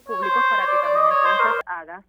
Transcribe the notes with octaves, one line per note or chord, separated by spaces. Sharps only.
C#5
C5
C#5
D5
D5
D#5
C#5
C5
A#4